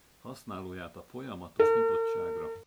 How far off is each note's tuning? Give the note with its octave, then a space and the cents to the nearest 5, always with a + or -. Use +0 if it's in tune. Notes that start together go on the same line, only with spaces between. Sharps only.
A#4 -45